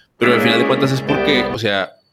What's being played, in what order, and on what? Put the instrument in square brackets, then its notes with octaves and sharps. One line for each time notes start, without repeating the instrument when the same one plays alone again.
[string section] G#3 A#3 C#4 [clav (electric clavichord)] B3 D4 E4
[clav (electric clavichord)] C2 G5 A5 [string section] G3 B3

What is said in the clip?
pero al final de cuentas es porque, o sea,